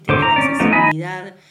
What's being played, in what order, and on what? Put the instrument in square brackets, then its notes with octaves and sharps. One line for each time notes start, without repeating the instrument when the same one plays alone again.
[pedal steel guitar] D3 C5 D6
A#5
C#4 D5
F3 A3 B3 D#4
D#5 G#5 A#5 B5